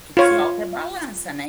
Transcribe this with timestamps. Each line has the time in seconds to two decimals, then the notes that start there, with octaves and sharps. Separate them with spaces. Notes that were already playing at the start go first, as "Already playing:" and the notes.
0.17 F4 C#5